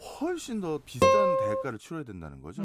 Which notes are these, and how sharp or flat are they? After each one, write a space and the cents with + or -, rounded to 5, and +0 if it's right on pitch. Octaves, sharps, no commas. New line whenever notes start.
C5 +30